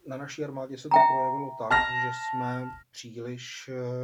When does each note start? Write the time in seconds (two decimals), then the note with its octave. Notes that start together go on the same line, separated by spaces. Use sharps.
0.91 E5 G5 A#5
1.71 A5 F6 A#6